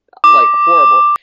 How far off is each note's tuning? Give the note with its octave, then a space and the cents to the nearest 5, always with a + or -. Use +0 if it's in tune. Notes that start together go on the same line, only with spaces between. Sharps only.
D6 +5